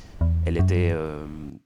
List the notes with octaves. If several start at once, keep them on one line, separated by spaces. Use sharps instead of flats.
E2
F#2